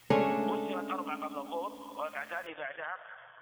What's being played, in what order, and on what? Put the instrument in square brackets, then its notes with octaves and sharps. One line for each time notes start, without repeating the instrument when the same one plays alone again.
[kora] G#3 A3 C#4 D4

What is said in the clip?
فسرت أربع قبل الظهر وركعتان بعدها